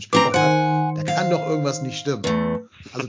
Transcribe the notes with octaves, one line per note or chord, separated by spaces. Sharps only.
E3 C4 A#5 D6
D#3 C5 F#5 G#5
F5
E2 A3